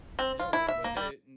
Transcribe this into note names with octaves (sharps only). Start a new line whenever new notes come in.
C4
F4
E4
E5
A#3
G3